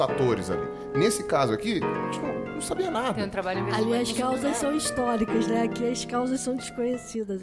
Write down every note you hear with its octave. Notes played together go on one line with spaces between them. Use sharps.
C#3 F#3 B3 D4 A4
G#4
G#4
C#3 F#3 A#3 D#4 B4
C#5
C5
C5
F5
F#5
F5
F#5
A#2 G3 A#3 C#4
E5
F5
D#5
D5
D5
D#5
E3 G3 A#3 F5
F5
F#5
F5
E5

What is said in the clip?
atores ali. Nesse caso aqui, a gente não, não sabia nada. Tem um trabalho Ali as causas são históricas, né? Aqui as causas são desconhecidas.